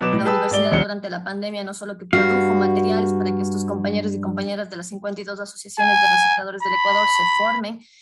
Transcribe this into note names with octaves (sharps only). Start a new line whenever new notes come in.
B2 F#3 B4 D6 E7
A2
G#4 B4 G5 A5 B5 E6
G#2 G3 D5 G7
A#1 D#2 C#3 F#3 C#7 G7
G2 F#4 F5
G#5
B5